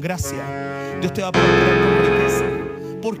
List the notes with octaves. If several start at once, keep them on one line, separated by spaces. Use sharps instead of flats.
C#3
C2 F3 A3 G#4 A4